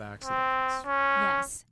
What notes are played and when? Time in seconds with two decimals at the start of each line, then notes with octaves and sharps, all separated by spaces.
0.24 C4
0.86 C#4